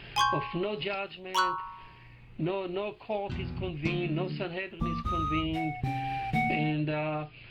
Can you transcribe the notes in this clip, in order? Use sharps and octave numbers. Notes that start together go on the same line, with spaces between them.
G#5 C6 C#6 G6
A#5 B5 C#6 E6 F#6
A#1 E2 B2
D3 D#3 F#3 A3
G1 E3 A#3 D6
G#1 D2 G2 D#6
F#5
C3 C#4 G5
D#3 A3 A#3 F#5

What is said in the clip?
of no judgment, no no court is convened, no Sanhedrin is convened, and uh,